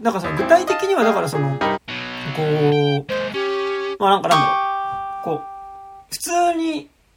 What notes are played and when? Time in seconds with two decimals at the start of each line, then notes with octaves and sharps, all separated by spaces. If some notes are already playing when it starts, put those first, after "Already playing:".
0.24 D#2 D#5
0.37 G#1 C4 E4
0.67 D#5 F5 A5
1.01 G#4 D#5 F5 G5
1.32 A#2 G#4
1.61 G2 C3 D#4 G4 A#4 B5
1.89 B2 F#3
2.72 G5
3.09 G#3 A#3 C5
3.34 C#4 G4
4.31 G4 C#6 D#6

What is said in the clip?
だからその具体的には、だからその、こう、まあなんかなんだろう。こう、普通に